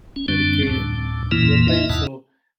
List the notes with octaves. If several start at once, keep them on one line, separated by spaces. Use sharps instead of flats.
C#4
F#2 D3 G3 C4 D4
D2 A2
F2 A#2 E3 A#3 E4
D#4 E4 D#5 E5
E2 G#2 B2 F#5 A5